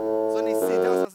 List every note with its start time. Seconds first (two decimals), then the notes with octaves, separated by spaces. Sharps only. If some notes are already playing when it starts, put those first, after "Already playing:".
Already playing: A2
0.61 F#2